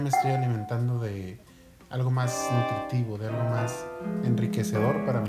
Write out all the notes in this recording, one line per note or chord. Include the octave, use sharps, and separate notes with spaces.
F#5
C#4 D#4 G4 C5 D5
C3 D#3 D#4 E4 D#5
F4 B4 F5 A5 D6 D#6
F3 G#3
E2 E3 C#5 G#5 D6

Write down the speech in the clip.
me estoy alimentando de algo más nutritivo, de algo más enriquecedor para mi